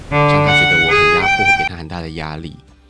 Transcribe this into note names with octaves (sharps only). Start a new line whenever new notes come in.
D3
F#5
G#4
G5